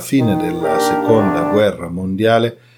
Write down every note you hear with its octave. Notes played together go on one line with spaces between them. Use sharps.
D#3
A#3 D4 D#4 G4 A#4
D2 D4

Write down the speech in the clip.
fine della seconda guerra mondiale